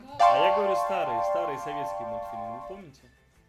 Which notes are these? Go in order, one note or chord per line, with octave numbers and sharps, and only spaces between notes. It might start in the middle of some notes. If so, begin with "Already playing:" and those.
D5 F5 G5 A5 C6 C#6